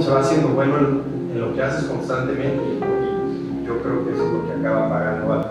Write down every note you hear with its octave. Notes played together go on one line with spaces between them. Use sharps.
C2 G#4
C3 F3
C2
C3 F3
C#2
C#3 F3
C#2
C#3 F3 C5
A#4
G#4
C#2 G4
C#3 F3
C#2
C#3 F3
G#4
E2 A#4
C#3 E3
E2
C#3 E3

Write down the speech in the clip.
se va haciendo bueno en, en lo que haces constantemente, ¿no? yo creo que eso es lo que acaba pagando al